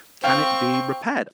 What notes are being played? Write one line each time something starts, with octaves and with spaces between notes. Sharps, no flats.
C4 F5 G5 C#6